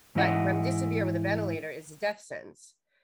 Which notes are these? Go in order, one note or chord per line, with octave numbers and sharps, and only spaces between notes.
G#2 E3 E4 D#5 F#5